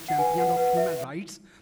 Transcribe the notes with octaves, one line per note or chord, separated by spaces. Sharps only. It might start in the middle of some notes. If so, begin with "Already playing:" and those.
F#5
B4 G#5
B4 F#5
B4 F#5
B4 E5